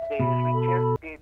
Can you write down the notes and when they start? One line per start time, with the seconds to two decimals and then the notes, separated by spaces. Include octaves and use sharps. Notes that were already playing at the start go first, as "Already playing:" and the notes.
Already playing: E5
0.19 B2 B5
0.52 A4